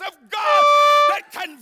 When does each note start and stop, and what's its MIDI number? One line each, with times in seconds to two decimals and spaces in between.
0.47 1.12 74